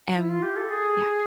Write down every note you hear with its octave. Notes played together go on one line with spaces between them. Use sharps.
E4
F4
G4
A4
G#4